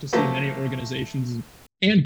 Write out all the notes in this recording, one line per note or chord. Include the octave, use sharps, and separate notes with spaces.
F3 F#3 A3 A#3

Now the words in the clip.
to see many organizations and